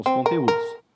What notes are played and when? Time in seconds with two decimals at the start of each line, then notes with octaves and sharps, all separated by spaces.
0.06 C4
0.26 A#4
0.48 A#4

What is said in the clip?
os conteúdos,